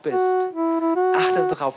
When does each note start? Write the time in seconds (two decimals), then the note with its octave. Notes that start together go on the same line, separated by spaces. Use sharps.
0.11 F#4
0.52 E4
0.81 E4
0.96 F#4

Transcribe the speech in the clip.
bist. Achte darauf.